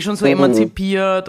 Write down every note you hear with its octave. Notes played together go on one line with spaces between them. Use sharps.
C#3
C#3
B2
A2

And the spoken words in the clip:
schon so emanzipiert